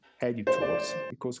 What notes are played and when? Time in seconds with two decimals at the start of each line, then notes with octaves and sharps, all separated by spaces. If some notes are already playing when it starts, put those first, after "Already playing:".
0.47 C5
0.61 D5